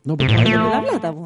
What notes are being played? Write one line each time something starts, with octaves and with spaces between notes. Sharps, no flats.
C3
A2
A#2
A3